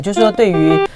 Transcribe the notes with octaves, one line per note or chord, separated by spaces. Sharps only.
F4
G4
G4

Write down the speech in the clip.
就是说，对于